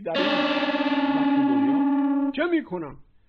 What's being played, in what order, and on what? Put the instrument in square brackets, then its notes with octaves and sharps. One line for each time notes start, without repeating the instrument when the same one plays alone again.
[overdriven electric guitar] C#4 D4